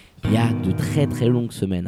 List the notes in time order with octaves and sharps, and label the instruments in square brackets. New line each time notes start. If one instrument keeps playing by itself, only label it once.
[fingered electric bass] G#2 B3 [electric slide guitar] B2 D#3